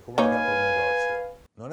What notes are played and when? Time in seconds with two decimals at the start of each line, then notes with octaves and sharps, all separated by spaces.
0.18 A#3 D#4 B4 C#5 F5 G#5